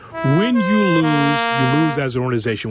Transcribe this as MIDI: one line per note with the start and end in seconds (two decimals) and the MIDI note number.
0.14 0.48 64
0.55 0.99 72
1.03 1.96 58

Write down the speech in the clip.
When you lose, you lose as an organization.